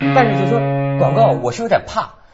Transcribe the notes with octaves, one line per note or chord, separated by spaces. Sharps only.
C#3